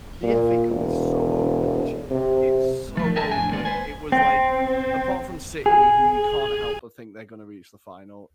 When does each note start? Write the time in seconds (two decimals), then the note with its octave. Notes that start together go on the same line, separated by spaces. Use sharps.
0.23 A#2
0.69 E1
2.10 C3
2.97 F3 A3
3.16 G4 G#4 A#4 E5 A5
3.31 F2 A2 D4 G#5
3.51 D#3 G#3 A#3 B3 D5
3.65 B4 C5 G#5
4.12 C4
5.66 G#4